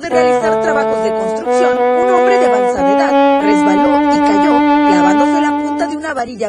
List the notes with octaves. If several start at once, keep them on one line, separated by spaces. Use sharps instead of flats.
B3
A3
B3
B3
C#4
C#4
D4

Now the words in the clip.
de realizar trabajos de construcción, un hombre de avanzada edad resbaló y cayó clavándose la punta de una varilla